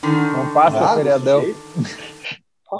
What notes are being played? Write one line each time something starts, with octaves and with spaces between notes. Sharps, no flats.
D3 D#3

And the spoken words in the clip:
Não passa ah, o feriadão.